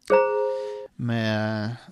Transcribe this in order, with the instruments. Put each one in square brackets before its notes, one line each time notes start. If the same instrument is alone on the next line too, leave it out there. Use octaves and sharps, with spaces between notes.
[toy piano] G#4 C5 A#5